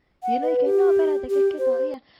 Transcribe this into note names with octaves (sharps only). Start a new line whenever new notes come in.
F#5
B4
G4
G4
C5